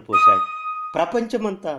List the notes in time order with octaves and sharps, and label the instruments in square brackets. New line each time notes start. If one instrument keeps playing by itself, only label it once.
[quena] D#6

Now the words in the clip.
పోశాయి. ప్రపంచమంతా